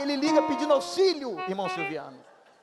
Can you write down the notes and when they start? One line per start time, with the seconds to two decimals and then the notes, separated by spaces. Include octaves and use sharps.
0.24 F#4
0.27 D#4 F4
1.37 F#4
1.64 F#4
1.78 G4